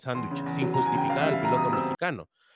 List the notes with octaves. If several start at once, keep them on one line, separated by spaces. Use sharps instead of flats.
E2 C6
C#3
E2
F#3
A#5
E2
G#5
C#3 G5
E2 F5
E5
G3
F5
E2 A#5
B2 D#6
C4 E6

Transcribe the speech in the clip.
sándwich, sin justificar al piloto mexicano.